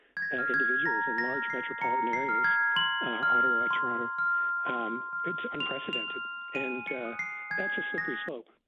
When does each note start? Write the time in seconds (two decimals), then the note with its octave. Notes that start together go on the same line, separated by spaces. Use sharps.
0.17 G#6
0.22 A#6
0.38 F6
0.54 G#6
0.85 A#5 A#6
1.18 A#6
1.34 F6
1.50 C7
1.82 A#5 C#7
2.13 C7
2.29 F6
2.44 G#6
2.76 C6 F#7
3.23 F6
3.71 C6
4.18 F6
4.66 C6
5.13 F6
5.60 C6 F7
5.93 F7
6.08 F6
6.55 G#5 D#7
6.87 C#7
7.02 D#6 F#6
7.19 C7
7.50 G#5 G#6
7.97 D#6 F#6 A#6